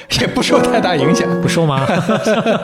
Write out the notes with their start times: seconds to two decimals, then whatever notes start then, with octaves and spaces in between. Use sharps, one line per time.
0.23 F#3
0.48 B3 E4 G#4 B4
0.73 C4
0.99 F4 A#4 C#5
1.24 F3